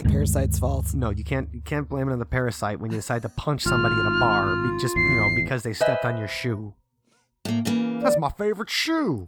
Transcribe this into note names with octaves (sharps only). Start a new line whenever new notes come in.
D2 G2 D#3 G#3
G#1 F4 F6
G#1 E2 C7
B4 C5 D#5 E5 G#5
A2 A#3
C#3 E3 A#3
D5